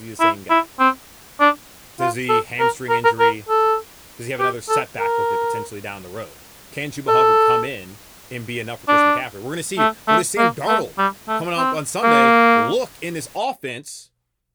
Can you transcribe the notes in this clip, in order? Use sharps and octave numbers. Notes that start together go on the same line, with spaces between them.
E4
E4
C4
D4
F4
A4
A#4
A#4
A#4
A#4
A4
G4
A4
A#4
A4
D4
A3
A3
A#3
A3
G3
A3
C4
A#3